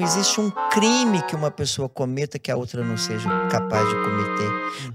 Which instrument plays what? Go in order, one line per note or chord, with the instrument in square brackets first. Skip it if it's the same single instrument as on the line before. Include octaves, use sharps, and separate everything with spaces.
[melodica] G#3 B3 C#4 G#4
C#6
C4 D4 A4 C5
D4 G#5 C#6
F#3 B4 G#5 A#5
G4
[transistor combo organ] F3
[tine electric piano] F#3 A#4 [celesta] A5 E6 F6
[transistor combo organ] D#4 C5 [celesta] G#4 B5 E6